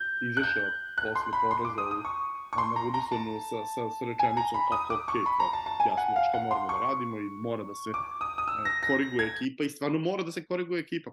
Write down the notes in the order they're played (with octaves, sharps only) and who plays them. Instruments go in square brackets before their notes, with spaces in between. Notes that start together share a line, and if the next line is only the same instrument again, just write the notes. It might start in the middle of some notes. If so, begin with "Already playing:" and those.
Already playing: [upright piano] G6
F#6
G6
F#6
C6
B5
C6
D6
D#6
D#6
C#6
C#6
C6
A#5
A#5
A5
G#5
A#5
B5
D#6
D6
C#6
B5
A#5
A5
A5
G#5
F#5
F5
F#5
C6
C#6
D6
D#6
D#6
E6
A#6
A#6
G#6